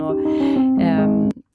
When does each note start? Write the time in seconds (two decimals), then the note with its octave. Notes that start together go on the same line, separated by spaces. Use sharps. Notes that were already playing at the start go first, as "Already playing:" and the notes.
Already playing: C#4 D#4
0.09 G4
0.25 D#4
0.40 C#4
0.56 C4
0.77 G#3
0.98 G#3